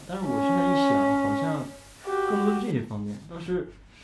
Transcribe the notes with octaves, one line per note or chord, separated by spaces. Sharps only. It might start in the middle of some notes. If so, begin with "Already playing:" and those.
C#4
F#4 G4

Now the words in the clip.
但是我现在一想，好像更多是这些方面，倒是